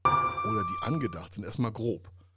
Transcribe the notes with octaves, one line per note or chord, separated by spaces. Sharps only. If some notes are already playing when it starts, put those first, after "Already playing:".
D6